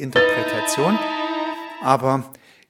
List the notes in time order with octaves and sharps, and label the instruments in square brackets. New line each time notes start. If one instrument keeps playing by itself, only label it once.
[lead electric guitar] D#4 [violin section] E4 A5 A#5 [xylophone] B4 [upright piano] A6